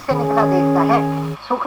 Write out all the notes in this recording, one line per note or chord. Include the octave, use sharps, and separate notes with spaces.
D#3 C#4 G#4